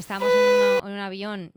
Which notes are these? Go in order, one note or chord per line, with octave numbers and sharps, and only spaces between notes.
B4